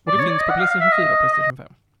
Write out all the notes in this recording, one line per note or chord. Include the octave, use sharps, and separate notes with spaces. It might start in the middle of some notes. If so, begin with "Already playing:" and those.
D5
C#5
D5
D#5
F#5
F5
F5
E5
D#5
D#5